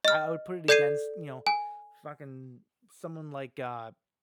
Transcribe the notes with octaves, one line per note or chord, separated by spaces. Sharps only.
D#5 F6
A4 D5 G6 G#6 C7 D#7
G#5